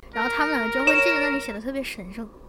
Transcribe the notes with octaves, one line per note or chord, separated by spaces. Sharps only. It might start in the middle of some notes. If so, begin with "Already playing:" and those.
A#4
C#5 E7